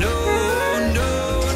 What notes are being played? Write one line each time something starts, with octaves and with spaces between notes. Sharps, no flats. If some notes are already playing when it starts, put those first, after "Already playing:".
G#4
A#4
B4
C#5
D#5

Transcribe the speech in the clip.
No, no,